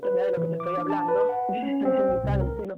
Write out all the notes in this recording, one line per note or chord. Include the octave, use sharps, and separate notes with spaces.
B4
E3
D6
D4
A5
B4
F#5
C#4
C4
A1
C2
A#4